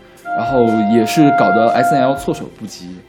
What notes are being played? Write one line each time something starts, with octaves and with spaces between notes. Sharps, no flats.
D#4 F5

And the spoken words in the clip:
然后也是搞得 S N L 措手不及。